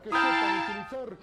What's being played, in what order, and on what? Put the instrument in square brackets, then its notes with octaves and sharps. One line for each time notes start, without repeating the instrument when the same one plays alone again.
[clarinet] E4 [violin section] F5 G5 A5 [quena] A#5 [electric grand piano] D#6 G6